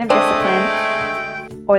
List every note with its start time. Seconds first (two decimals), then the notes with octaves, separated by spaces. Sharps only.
0.10 G#3 A3 C4 D4 D#6
0.44 G5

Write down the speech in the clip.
of discipline or